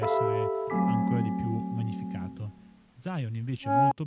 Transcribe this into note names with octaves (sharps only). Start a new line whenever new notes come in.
G4 A4 E5 F5 B5 E6
F#3 A3 C4 G#5 D6 B6
C#4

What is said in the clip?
essere ancora di più magnificato. Zion invece molto